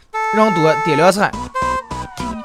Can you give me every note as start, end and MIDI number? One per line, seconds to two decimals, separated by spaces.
0.14 1.09 69
1.55 1.79 72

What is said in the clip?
人多点凉菜，